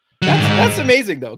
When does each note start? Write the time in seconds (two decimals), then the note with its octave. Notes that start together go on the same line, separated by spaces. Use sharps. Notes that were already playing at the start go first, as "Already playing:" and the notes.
0.22 F#3
0.28 D3
0.33 D#3
0.39 G#2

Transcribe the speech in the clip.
That's um, that's amazing though.